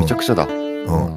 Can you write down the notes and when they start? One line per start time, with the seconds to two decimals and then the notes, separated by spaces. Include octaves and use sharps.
0.10 E4 F5
0.37 A4
0.49 D4
0.63 A4